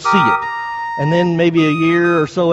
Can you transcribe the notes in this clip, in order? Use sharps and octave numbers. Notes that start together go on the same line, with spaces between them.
G4 A#4 D#6
A#5
D#6
D#6